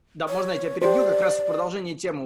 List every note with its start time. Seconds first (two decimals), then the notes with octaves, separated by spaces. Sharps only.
0.29 C#5
0.82 G4 C5 D5